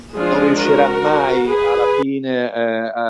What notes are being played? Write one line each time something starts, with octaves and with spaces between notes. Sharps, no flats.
F3 G#3 D4 F4 G#4
F#4 A#4
G#4 B4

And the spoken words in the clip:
non riuscirà mai alla fine eh,